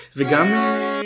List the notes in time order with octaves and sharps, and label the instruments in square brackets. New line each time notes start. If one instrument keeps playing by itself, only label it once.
[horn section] C#4 [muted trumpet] F#4
[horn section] C#4